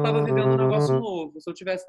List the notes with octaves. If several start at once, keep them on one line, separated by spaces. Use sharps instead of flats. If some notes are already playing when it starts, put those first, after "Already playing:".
Already playing: D3
C3
C3
C3
D3
C3